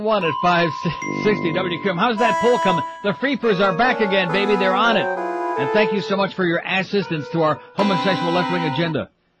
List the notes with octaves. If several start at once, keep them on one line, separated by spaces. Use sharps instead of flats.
B5 C6
G1 C7
E4 B5
A#3 C#5 D#6
C#4 D4
B3 G#4 A4 B4
F#3 C5 G5
E4 F4 G#4 B4
A4
A#4 B4
C4 D4 B4 G#5 B5 C6
A#5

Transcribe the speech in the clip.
1 at 560 WQAM. How's that poll coming? The Freepers are back again, baby. They're on it. And thank you so much for your assistance to our homosexual left-wing agenda.